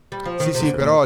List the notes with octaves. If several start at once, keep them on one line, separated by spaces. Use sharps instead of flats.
G3
F3
D#3
C3
D3
A#2